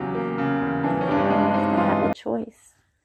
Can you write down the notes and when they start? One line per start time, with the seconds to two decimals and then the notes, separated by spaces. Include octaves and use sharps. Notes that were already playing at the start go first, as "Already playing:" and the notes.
Already playing: E2 C#3 F#3 G4
0.15 A#3
0.38 C#3
0.61 E2
0.84 E3 D4
1.01 C#4
1.08 G2 D4
1.19 C#4
1.30 G#3
1.36 D4
1.54 C4 D#4
1.77 E3 F4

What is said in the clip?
And they realized I had the choice